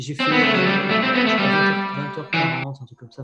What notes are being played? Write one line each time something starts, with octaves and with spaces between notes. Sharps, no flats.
C4
B3
A3
F#3
G3
A3
C4
B3
A3
G3
E3